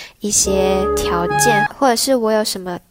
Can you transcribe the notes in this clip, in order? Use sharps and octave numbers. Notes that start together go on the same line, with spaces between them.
C#2 D4 G#4
D3 G#5